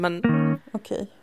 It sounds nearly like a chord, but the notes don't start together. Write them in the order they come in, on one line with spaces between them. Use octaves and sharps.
A#3 D#3 C#4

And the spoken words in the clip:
Men Okej.